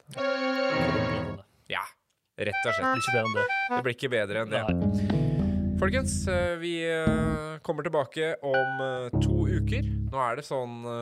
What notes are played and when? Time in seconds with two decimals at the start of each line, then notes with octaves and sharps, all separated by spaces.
0.17 C4 C#5 F6 C#7
0.70 E2 B2 D#3
2.53 G5
2.67 E5
2.82 C4
2.94 E6
3.08 G5
3.25 C#6
3.36 B4
3.49 G5
3.70 B3
4.68 F2
4.82 D#1 G2 G3 G#3
5.13 A#1 B2 D3 E3
5.39 F#1 E2 G3
7.07 D1 A#1 D#3 A3
8.54 G5 F#6
9.13 C#2 G#2